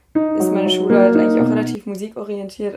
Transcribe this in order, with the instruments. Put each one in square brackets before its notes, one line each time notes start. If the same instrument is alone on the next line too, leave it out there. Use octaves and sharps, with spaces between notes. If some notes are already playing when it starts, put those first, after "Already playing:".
[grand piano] D#4
F#3
F#3
A#3
D#4
B2